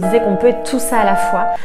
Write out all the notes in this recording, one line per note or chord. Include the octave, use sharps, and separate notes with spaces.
D#3 E5 G#5
F5 A5